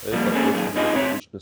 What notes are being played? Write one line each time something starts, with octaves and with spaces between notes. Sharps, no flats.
C2 F3 G3 A#3
A#3 C4 C#4 G#4 A4
A#2 D#3 F#3 G#4
B2 C4 D#4 F4 G#4 D#5
C#2 C4 C#5 E5